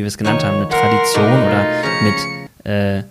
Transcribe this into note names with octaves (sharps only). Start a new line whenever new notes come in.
D#3 F3 D#4 C#5 C#6
A#4 F#5 C6
B2 A3 B3 D4 D#4
F4
C#3 F3 C#4 A#5 C#7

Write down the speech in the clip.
wir es genannt haben, eine Tradition oder mit, äh,